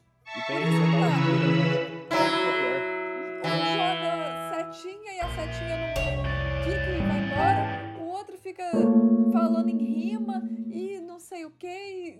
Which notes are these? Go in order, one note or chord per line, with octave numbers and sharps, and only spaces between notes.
E5 A5 C#6
E3 G#4 A#5 C#6
C#3 E3 C#4 B4 B5 E6
F#3 E4
E3
A#1 E5 C6
F1 C2 C#5
E3 D5
A2 G3 C4
G#2 C#4 G4 A5
A3 A#3 F4 C#5